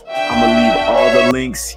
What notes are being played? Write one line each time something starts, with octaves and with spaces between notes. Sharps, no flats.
B3 D4 F#4 E5 G5
C#5 E5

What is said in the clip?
I'm gonna leave all the links.